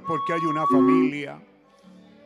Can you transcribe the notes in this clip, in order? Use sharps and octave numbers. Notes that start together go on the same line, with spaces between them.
C#6
C4 F#4